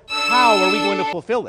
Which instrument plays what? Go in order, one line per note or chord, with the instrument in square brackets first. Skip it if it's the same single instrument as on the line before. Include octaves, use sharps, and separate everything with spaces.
[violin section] D4 A4 E6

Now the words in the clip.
how are we going to fulfill